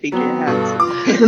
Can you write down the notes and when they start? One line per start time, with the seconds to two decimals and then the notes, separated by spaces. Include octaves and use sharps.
0.12 F#3 B3 C4
0.47 G2 B2 A4
0.80 F4 D6